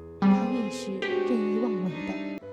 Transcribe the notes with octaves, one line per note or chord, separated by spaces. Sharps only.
G3 B3 C4 G#4
G#3 D4 F#4 G4
G3 D4 D#4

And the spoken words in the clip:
他越是任意妄为的